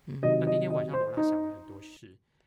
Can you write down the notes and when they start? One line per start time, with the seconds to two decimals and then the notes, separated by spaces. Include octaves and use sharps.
0.23 C3 D#3 F#3 D#5
0.47 D#5
0.70 D#5
0.93 C5
1.17 D#4